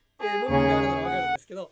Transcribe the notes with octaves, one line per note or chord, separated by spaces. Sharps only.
G#4
D#2 C#3 A#3 C#4 G#4 C#5
F#5